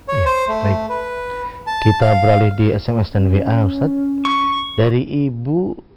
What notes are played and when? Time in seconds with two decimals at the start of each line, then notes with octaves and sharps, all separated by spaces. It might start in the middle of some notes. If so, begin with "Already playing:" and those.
0.08 C#5
0.26 C5
0.48 A3
0.89 B4
1.67 A5
2.01 F5
3.13 C#4
4.25 C#6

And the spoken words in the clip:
Ya, baik. Kita beralih di SMS dan WA Ustaz. Dari Ibu